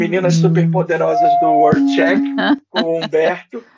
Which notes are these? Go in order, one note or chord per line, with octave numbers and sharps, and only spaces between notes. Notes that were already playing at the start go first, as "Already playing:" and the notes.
E3
F5
C#4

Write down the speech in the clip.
meninas superpoderosas do World Check, com o Humberto.